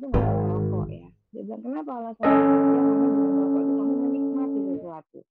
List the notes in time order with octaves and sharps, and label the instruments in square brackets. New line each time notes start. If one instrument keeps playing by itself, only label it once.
[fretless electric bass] G#1
[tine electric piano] C#4 A4 D#5